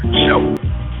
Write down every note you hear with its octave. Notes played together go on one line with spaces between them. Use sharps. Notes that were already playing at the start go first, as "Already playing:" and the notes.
A#2
A2 D#3 A3 D4 F#4